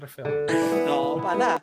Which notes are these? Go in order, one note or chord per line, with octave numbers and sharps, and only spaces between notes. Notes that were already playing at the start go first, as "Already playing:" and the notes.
D3
E3
D4
B3 E4
B3 E4
B3 E4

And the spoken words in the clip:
re feo, amigo. No, para nada.